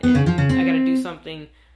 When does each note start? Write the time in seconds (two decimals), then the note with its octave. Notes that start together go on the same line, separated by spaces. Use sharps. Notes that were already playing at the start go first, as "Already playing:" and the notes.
0.03 B3
0.15 C#3
0.26 F3
0.38 C#3
0.49 C4